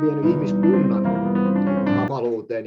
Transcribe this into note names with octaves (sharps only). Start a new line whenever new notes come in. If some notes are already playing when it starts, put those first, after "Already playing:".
Already playing: G#3 C#4 D#4
E2 B2 G3 B3
D4
C4
C4
C4
F2 C3 E3 G3 A#3
A#3
B3
B3
C4
D4
C#4
C4
A2 F3 A3 C#4 D4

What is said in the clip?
vienyt ihmiskunnan niin kuin kamaluuteen